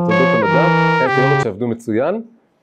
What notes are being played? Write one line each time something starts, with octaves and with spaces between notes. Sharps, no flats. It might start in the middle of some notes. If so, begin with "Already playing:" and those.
Already playing: F3
C#5
E3 A#4
C#3 G4